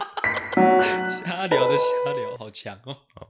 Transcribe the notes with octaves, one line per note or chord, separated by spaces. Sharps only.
B6
F#3
F#6
B4